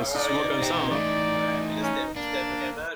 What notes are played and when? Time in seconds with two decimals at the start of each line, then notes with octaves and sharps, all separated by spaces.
0.15 D#4 D5
0.62 B2 F5 G5
0.91 E3 A3 D5
1.82 C#4
2.16 A#3 D4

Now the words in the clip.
Mais c'est souvent il comme ça, hein. Ouais, mais là, c'était c'était vraiment.